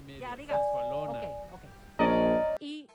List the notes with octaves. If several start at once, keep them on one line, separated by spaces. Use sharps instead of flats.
D5 G#5
A#1 C#4 D5 D#5 A#5